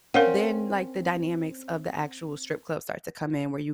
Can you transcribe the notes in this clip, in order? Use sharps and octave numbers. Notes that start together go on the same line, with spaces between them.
C4 C#4 A#4 F5 F#5